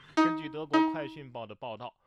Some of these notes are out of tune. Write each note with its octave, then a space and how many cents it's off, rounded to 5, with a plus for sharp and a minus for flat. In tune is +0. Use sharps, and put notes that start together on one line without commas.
D#4 +20
D#4 +35